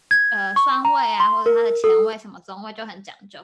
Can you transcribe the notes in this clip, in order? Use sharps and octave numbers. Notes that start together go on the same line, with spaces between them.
G#6
C#6
A#5
C6
A#4
A4